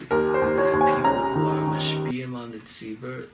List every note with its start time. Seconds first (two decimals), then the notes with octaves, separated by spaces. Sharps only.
0.11 D#2 A#4
0.34 C5
0.42 D#2
0.58 C#5
0.73 D#2
0.81 G#5
1.04 C#2 A#5
1.35 D#3
1.67 D#3